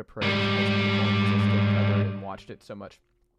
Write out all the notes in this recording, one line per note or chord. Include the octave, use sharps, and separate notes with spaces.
G#2 G3